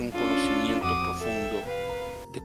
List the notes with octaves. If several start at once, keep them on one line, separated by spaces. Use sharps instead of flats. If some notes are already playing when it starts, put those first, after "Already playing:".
C#4 D4 F4 A4
F2 F#4 D6 D#6
A4 E5 G5
B4 F5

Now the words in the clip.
un conocimiento profundo de